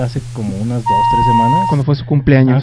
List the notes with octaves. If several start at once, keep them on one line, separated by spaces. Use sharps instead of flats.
A#5